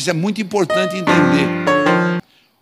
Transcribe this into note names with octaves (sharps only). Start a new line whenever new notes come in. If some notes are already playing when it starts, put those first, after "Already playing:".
D#5
G2 F3
D3 C#5
D#3 F3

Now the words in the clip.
isso é muito importante entender.